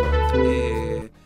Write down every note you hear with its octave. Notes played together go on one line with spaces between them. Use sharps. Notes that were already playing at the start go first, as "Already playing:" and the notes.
Already playing: D2 B4
A4
C3 B4